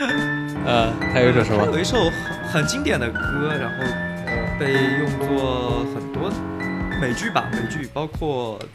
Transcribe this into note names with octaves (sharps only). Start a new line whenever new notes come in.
D3 A6
F#1
F#1 B6
F2
A1 A6
G#6
F3
F6
G#2
F#6
F6
F3
G#6
F2 A6
F2 B6
B6
C#3 A6
C#3
C#3
F#1
F#2 B6
A6
F#2
G#6
A1 A6